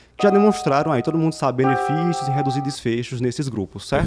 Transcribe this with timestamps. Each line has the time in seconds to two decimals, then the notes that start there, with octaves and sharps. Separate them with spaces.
0.19 D#5 F#5
1.64 G4 C5 F#5 E6